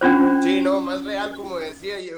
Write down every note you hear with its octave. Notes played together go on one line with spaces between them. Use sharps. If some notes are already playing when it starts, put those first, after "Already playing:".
C#4 D4 F4 C5